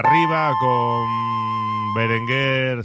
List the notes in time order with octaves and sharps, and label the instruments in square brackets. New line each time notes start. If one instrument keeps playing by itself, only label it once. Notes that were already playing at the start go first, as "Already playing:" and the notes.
[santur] A5 [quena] C6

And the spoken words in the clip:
arriba, con Berenguer,